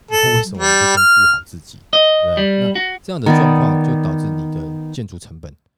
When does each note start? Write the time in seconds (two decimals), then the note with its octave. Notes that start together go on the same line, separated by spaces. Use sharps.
0.11 A4
0.57 G3
0.97 F6
1.93 D#5
2.37 G3
2.75 F#4
3.26 D#3 B3 D5